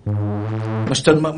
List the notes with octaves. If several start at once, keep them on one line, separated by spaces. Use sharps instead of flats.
G#2
A2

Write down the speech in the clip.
משת...